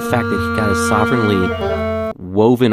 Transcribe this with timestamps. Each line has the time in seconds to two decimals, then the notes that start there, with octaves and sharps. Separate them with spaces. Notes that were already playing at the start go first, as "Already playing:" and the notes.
Already playing: A#3
0.10 G2
0.36 F2
0.63 F2
1.42 F2 A#3
1.51 A3
1.60 E2 G3
1.69 A3
1.81 F2